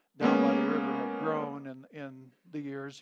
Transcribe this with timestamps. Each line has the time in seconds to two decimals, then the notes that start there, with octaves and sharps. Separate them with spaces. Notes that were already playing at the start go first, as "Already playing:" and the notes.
0.21 G#3 A#3 B3 C#4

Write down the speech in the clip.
down by the river have grown in, in the years.